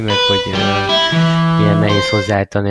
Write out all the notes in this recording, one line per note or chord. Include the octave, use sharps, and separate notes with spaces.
B4
G3 G4
E4
E3
C5